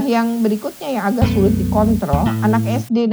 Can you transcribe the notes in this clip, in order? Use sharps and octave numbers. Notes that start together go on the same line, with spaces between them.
C2 F#2 A3 B3
D#2
A2